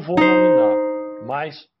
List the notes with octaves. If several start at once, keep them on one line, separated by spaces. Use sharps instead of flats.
D#4 C5